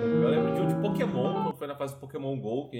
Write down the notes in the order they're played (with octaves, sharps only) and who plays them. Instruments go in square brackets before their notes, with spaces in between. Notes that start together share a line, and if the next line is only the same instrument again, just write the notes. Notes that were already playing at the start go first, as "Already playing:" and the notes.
Already playing: [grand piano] A2 A#3
E3
[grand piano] C#4 [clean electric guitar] G4
[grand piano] E3
G3
G3
[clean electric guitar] G4
A4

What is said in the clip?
Eu lembro de um de Pokémon, quando foi na fase do Pokémon GO, que a